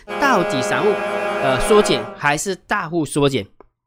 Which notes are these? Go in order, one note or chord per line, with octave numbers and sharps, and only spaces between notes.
A#2 F3 G3 G#3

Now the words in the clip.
到底散户呃缩减还是大户缩减？